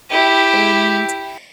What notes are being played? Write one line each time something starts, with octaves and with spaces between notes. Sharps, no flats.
E4 G4